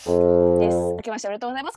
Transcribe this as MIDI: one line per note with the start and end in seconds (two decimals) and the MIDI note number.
0.07 0.97 41